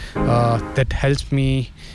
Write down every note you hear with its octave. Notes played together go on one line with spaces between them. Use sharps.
D#2 D#3 G#3 C4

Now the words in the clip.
uh, that helps me